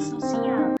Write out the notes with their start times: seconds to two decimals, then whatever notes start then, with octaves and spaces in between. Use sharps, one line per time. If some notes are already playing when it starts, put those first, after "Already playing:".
Already playing: G1 G2 D#3 G4
0.22 C4
0.34 A#3
0.44 C4
0.58 D#4